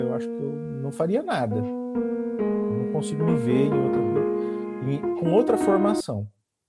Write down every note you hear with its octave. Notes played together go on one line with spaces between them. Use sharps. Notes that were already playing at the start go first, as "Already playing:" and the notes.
Already playing: A#3
B3
A#3
G#3
G#3
A#3
G#3
F4
F4
G#4
F4
D#4
F#4
D#4
F4